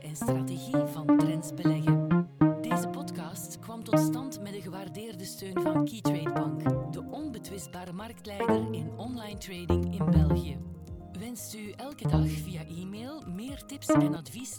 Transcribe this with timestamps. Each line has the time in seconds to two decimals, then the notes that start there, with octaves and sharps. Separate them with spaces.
0.22 A#3
0.28 C3 C4
0.74 D3 D4
1.09 D4
1.19 D#3 D#4
1.65 D#3 D#4
1.87 D#3 D#4
2.11 F3 F4
2.41 D#3 D#4
2.71 F3 F4
3.93 D#3 D#4
5.56 F4
5.66 D#4
5.75 D3 D4
6.05 D3 D4
6.26 F4
6.36 D#3 D#4
6.66 C3 C4
8.40 A#3
8.48 A2 A3
9.70 F2 F3
10.00 D#3
10.08 F3
10.14 D#2 D#3
10.30 F2 F3
12.05 D3
12.13 D#2 D#3
13.89 D#4
13.95 D3 D4